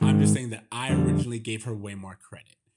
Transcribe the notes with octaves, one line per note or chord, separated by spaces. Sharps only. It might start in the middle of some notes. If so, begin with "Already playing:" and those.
G#2 D#3 G#3
F2 D3 G3